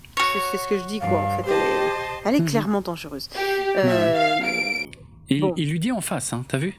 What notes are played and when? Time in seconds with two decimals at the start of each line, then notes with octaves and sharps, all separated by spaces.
0.17 F#4 C#5
1.01 G2 F5
1.46 G4 C5 D#5 A5
3.35 G4
3.86 E5
4.16 F5
4.46 D7